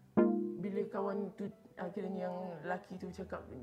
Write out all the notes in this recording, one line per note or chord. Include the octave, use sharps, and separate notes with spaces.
G#3 A#3 D#4 F4